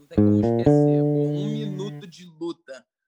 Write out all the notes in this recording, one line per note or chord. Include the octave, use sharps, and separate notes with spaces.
G#2
A#2
D3